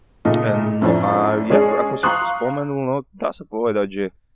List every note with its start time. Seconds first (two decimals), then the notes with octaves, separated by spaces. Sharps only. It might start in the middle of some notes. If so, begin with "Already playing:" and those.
0.25 A#2 C#3 A3 D#4 F4
0.82 F#2 A2 F3 C4 D4
1.50 G#3 C#4 D4 G#4
2.03 F5 A#5 C6 C#6 D#6 F#6